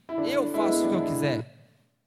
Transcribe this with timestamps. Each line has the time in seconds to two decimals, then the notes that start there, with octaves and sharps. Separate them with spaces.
0.09 E4
0.18 D3 D4
0.54 G#3 B3 E4
0.83 D4
0.91 D3 E4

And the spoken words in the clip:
Eu faço o que eu quiser.